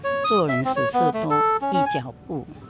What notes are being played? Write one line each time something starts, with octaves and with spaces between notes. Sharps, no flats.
C#5
D#6
E5
C4
C#5
B3
A3
A4
C#4
C#4
G#5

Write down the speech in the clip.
做人处事多一脚步